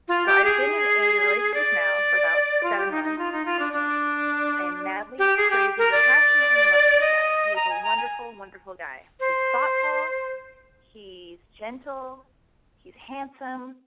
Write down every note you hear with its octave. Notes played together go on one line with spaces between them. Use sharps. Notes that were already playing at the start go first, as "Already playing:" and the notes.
F4
G4
G#4
D5
F4
G4
D#4
D#4
F4
D#4
F4
D4
D4
G4
G#4
G4
A#4
D5
D#5
A#5
G#5
A#5
G#5
C5